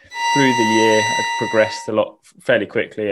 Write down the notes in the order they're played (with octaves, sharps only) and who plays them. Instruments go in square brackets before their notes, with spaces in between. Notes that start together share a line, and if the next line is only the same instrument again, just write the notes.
[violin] A#5 B6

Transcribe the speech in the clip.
through the year, I progressed a lot fairly quickly.